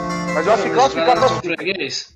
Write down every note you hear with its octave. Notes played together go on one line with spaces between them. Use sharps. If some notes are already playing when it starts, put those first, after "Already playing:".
Already playing: D3 F3 A3
D5 F5
C5 E5
B2 G3
B2 A3 E5 G5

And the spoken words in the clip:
Mas eu acho que classificar classifica.